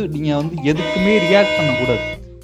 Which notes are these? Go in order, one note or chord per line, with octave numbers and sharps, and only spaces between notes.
D#4 B4